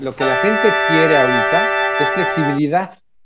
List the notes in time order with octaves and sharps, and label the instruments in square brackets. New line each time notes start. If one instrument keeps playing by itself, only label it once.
[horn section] G4 D5 E5 F#5 G5 A5